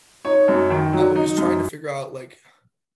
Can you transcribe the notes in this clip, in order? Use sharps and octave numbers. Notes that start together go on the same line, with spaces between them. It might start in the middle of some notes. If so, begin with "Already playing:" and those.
D#4 C#5
F#2
D#3
F#3
D#4
F#2